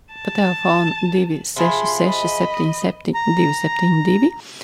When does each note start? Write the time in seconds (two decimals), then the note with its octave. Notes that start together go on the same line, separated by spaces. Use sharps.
0.14 A5
1.56 C3 F3 G#4 B5 C6
2.06 D#5 B5
3.14 A#5